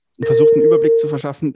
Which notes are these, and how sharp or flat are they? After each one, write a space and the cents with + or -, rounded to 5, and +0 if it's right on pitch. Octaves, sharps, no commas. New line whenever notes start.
A#4 -30